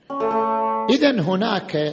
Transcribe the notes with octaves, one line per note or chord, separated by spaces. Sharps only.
C#4
A3
A3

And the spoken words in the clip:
اذا هناك